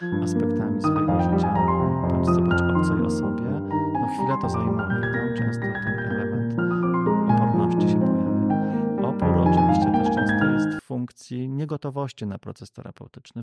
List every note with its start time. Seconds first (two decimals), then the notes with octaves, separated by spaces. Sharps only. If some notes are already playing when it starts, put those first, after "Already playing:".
Already playing: F3 G#6
0.12 G2
0.35 A#3
0.59 G2
0.84 D#3 D#6
0.96 D#6
1.08 F2 F5
1.19 G5
1.32 G3
1.43 G#5
1.55 F2 A#5
1.68 C6
1.80 C3
2.03 F2
2.27 F3 D#6
2.51 F2 F6
2.75 D#3 C6
2.99 A#3
3.23 G3
3.47 G2
3.71 D#3 A#5
3.94 C4 G#5
4.18 G3 A#5
4.31 C6
4.43 F2 G5
4.54 D6
4.67 G3
4.79 F6
4.90 A#2 G6
5.03 G#6
5.14 A#3 A#6
5.38 A#2 A#6
5.62 G3 A#6
5.75 G#6
5.87 A#2 G#6
5.98 G6
6.10 A#3 G6
6.34 A#2
6.58 F3 F6
6.71 D#6
6.83 C4 D6
6.94 C6
7.06 G#3 A#5
7.29 A#2 G#5
7.54 F3
7.77 G#2
8.01 C4
8.26 G#2
8.49 D#3 G5
8.73 A#3
8.98 G3
9.22 F2
9.45 D#3 G#5
9.57 G#5
9.69 G#2 F5
9.81 G5
9.94 A#3 G5
10.06 G#5
10.17 G#2 G6
10.29 G#6
10.40 D#3 F6